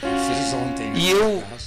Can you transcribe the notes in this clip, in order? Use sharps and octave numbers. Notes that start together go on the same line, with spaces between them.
C#4 F4 F#4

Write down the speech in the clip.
Eu fiz ontem. E eu.